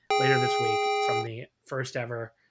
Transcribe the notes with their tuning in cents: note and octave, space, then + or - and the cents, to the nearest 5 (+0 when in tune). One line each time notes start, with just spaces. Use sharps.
G#4 +0 G5 +0